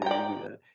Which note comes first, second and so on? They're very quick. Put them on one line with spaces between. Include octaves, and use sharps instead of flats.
A#5 G5 D5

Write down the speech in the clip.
y a eu euh,